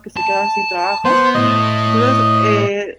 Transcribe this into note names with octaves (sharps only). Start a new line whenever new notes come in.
A5
B3 C5
A2 D#5